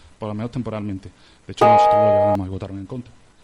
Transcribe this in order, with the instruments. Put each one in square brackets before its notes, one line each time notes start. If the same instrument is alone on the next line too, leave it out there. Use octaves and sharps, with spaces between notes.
[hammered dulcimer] A#4 D#5 G#5